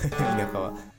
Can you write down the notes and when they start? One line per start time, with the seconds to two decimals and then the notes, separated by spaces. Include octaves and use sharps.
0.12 D3
0.18 G2
0.25 F#3
0.31 G#2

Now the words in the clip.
田舎は。